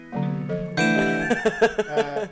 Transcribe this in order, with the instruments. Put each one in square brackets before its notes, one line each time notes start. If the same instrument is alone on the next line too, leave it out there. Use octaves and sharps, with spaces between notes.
[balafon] D3 F#3 A#3
F3 A4 D#5
[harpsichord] D3 E3 E4 [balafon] A3 A4 [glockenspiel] G6 D7 E7
[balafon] G4 D#5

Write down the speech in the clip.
Nee, Roulade.